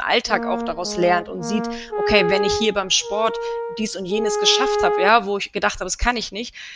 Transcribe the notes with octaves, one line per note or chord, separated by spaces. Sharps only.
A#3
G#3
A#3
G#4
A#4
G#4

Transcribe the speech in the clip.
Alltag auch daraus lernt und sieht, okay, wenn ich hier beim Sport dies und jenes geschafft habe, ja, wo ich gedacht habe, das kann ich nicht,